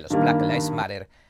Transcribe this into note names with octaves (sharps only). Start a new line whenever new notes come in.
G2 D#3 G3 A#3